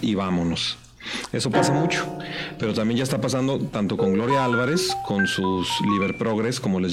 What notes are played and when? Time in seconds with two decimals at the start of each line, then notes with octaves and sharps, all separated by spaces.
1.53 D3 D#3 F3 F#3
3.99 A#4
4.30 B5
4.53 F6
4.75 F#4
4.89 G5
5.19 G6
5.44 B5
5.70 A#5
5.89 C#6
6.02 D7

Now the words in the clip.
y vámonos. Eso pasa mucho, pero también ya está pasando tanto con Gloria Álvarez, con sus Liber Progress, como les